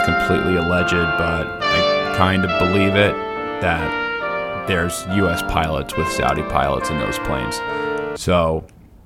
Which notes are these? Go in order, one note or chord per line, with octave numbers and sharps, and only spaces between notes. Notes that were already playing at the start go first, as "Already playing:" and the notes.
Already playing: A2 G3 C4 F5
F5
A2 F3 A3 C4
G2 D3 A3 D5
F5
A2 G3 D4 E5
A4
E3 A#3 D4
A#4
C3 F3 C4 D5
E5
G2 D3 G3 A#3 F5
A2 E3 G3 C5
D5
E3 A#3 D4 C5
A#4
D3 A3 D4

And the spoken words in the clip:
completely alleged, but I kind of believe it that there's U.S. pilots with Saudi pilots in those planes. So,